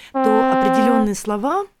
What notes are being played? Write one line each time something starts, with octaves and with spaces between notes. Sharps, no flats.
C4